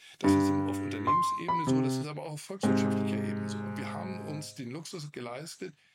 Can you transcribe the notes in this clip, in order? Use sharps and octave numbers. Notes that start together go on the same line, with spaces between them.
G2
C6
B5
C3
G#2 C3